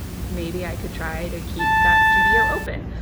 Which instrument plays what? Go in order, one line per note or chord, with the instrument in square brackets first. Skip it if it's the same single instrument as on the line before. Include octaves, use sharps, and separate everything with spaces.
[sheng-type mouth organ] A5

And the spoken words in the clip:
maybe I could try to keep that studio open.